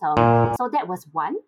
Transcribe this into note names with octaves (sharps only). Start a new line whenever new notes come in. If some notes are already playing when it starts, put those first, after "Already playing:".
A#2